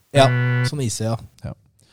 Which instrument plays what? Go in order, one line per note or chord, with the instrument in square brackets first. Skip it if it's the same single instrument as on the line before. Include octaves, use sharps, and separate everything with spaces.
[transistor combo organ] B2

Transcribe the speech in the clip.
Ja, sånn easy, ja.